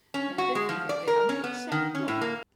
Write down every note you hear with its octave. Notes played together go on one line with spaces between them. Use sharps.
C#4
F#4
G#3
F3
D5
A#4
C#4
B3
D#3
C#4
A2
A#3